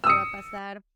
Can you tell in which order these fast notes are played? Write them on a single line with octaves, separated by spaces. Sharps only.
E6 D#6 C#7